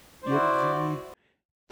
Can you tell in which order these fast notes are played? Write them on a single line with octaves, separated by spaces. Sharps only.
C5 D5 F#4 E4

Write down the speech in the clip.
irgendwie